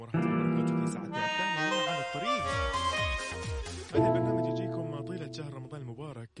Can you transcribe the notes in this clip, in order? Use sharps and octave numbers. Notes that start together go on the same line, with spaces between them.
E3 F3 G3 A#3
D#4
D#3
C5
F5
D5
C#4
C6
D#5
B2 E4 F4 A4